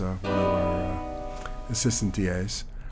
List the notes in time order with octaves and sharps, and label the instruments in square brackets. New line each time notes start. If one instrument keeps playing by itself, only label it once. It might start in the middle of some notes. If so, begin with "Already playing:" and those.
[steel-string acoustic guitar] G3 B3 D4 D#4 G4